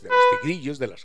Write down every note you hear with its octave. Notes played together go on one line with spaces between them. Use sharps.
B4